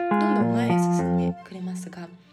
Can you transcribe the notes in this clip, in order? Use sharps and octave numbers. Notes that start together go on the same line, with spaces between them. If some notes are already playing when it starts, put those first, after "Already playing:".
Already playing: F4
G#3
A#2
F3
F2